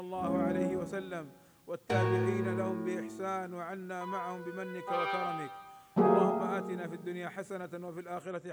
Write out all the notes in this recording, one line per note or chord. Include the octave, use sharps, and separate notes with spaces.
E2 E3 F#3 G#3 C#4
A2 F#4 A#4
B4
G3 G5 D#6
F#3 A3 A#3 G4 G#4